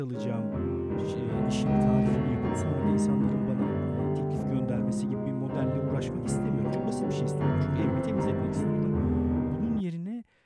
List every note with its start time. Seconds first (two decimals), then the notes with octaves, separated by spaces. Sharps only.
0.13 D#3 G#3 C#4
0.52 F2 C3 F3
0.90 A1 G2 D#3
1.28 C#2 B2 F#3 A3
1.66 C#2 C3 D#3
2.05 E2 B2 F#3 A3
2.43 F#2 D#3 F#3 A#3
2.81 G#2 D#3 G3
3.19 A1 G#2 E3 G3
3.57 F#2 D3 G3 B3 D4
3.96 D3 G3 B3 E4 G4
4.33 C#2 B2 G3 C4
4.72 A1 G#2 F3 G#3
5.11 G#2 F3 G#3
5.49 F#2 D3 G3 C4 D#4
5.87 B1 A#2 G3 B3
6.25 C#2 C#3 F3
6.63 A#2 F#3 B3 D#4 G4
7.01 G2 D3 F#3 B3
7.39 G1 F#2 C#3 E3
7.78 A2 E3 A3 C4
8.16 G#1 F#2 D#3 G3
8.55 D3 F3 G#3
8.93 E1 E2 C3
9.31 A1 G2 D#3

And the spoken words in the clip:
alacağım işin tarifini yapıp sonra da insanların bana e, teklif göndermesi gibi bir modelle uğraşmak istemiyorum. Çok basit bir şey istiyorum çünkü evimi temizletmek istiyorum. Bunun yerine